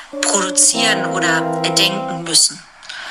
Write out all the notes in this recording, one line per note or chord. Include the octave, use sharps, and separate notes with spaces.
D4 C#5
E3 C4 E4 A#4 F5